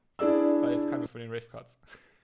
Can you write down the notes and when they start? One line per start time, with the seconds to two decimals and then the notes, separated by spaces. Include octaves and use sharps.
0.19 D4 E4 G#4 D5 E6